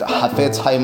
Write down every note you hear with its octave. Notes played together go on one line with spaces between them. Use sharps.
B3
A2